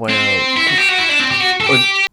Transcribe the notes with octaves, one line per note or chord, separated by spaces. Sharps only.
C4
E4
F#4
G4
F#4
E4
D4
C4
G4
F#4
A4
G4